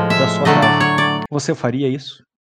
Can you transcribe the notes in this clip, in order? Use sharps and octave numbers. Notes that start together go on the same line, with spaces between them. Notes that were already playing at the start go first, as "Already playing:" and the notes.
Already playing: A2 F3 G#3
E5
D3 F#3 A3 D#5
D5
C#5
D5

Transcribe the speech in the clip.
da sua casa, você faria isso?